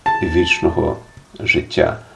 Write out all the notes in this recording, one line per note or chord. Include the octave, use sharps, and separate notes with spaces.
A5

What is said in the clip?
вічного життя,